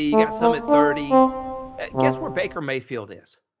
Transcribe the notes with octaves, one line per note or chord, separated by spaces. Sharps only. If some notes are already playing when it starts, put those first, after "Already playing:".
A3
A#3
D4
C4
C3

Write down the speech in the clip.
You got some at 30. Uh, guess where Baker Mayfield is?